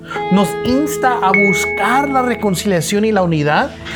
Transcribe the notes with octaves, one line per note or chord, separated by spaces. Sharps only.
G#4
C#7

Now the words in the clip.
nos insta a buscar la reconciliación y la unidad